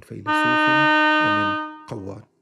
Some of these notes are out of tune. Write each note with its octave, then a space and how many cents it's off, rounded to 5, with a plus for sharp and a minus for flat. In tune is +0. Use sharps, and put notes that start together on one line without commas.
D#4 -25